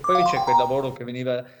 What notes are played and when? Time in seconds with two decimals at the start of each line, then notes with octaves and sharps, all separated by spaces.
0.04 D6
0.15 F5
0.26 C6
0.37 G5
0.47 A#5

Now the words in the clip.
Poi c'è quel lavoro che veniva